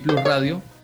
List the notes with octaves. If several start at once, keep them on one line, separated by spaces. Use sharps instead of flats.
C5
F5
C#5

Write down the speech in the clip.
Plus Radio